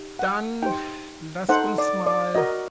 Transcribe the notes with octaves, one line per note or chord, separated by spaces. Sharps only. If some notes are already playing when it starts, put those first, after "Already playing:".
Already playing: D#4 G4
F#5
D#4 G4 C5 G5
D#4 A4 C5 F#5
D5
D5
F#4 A#4 D#5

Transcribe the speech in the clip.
dann lass uns mal